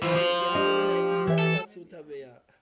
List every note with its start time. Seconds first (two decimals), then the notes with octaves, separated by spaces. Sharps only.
0.02 E3 F4 C5
0.16 F3 F4
0.55 D4 G4 D#5
1.27 E3 E5
1.39 A4